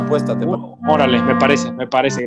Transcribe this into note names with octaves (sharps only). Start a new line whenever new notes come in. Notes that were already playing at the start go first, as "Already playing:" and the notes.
Already playing: C3 G3 A#3 D4
G2 F3 A#3
C3 G3 D4